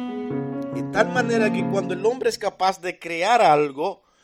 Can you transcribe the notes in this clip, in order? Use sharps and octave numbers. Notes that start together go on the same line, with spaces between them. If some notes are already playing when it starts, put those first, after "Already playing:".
Already playing: B3
G#3
C#3
C#4
C#3
F3
C#3 A#3
F3
C#3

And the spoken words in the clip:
De tal manera que cuando el hombre es capaz de crear algo,